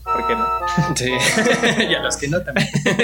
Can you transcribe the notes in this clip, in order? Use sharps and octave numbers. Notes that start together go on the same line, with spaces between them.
F#4 A#4 E5 E6
F3 A5 D#6
F2 C#3 A#3 D#5 G#5 B5
A#3 B3 E4
F2 D#3 F#3 C#4